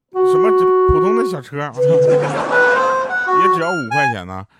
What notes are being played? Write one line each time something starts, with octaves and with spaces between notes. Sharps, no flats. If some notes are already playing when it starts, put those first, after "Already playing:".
F#4
D3 B4
B4
C5
F#5
F#4
F6
G#5